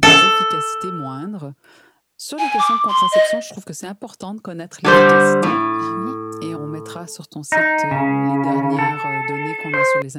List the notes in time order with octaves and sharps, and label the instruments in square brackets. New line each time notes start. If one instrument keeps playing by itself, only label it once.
[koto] A4
[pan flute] G#5
D6
C6
D#5
[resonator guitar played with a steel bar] D3 G3 C5
A2
[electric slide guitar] D#4
C#3
A4
C5